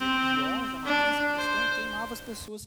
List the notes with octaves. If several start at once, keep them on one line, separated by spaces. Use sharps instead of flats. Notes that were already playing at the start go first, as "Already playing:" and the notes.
Already playing: C4
D4
C5